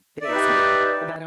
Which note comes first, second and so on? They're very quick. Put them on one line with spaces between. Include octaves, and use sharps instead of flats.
D5 E5 D#4 B4 G4